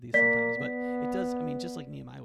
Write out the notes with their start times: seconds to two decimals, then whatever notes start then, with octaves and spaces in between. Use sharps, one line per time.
0.14 A#3 D5 B6
0.57 B3